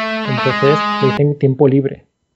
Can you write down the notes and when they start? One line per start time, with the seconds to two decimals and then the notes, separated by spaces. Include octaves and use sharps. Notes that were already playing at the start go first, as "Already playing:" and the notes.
Already playing: A3
0.25 G#3
0.37 A3
0.50 G#3